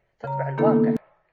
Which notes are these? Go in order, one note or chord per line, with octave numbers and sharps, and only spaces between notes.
C#3 A#5
D#3 A#3 B3 D4 E4 A4